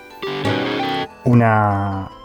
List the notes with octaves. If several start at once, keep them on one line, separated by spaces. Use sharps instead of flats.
D3 G4
B2 D#3 C#4 G4 A#4 B4
G#4 C5
A4 G5